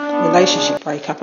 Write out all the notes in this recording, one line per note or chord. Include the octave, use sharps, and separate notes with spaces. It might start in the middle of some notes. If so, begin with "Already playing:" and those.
Already playing: D4
B3
C#3
G#3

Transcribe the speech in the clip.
relationship breakup.